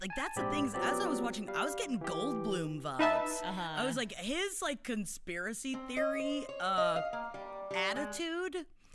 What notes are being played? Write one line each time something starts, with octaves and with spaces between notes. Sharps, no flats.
G#5 A5
A#1 G#2 C4 G4 D5 B5
F3 F#3 B3 C4 G4 D5
G3 F5
E3 G4
D#4 B4 E5 A5
C4
D#5
C5
C#5
D#5
F5
A#3
G3
G3
G#3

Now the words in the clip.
Like that's the things. As I was watching, I was getting Goldblum vibes. Uh-huh. I was like, his like conspiracy theory uh attitude.